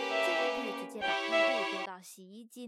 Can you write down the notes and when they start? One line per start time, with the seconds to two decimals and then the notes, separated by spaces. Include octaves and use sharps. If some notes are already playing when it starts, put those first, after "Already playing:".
Already playing: A#3 C#4 G4 B4
0.11 E5
1.02 E4 G4 C#5 G5
1.33 E5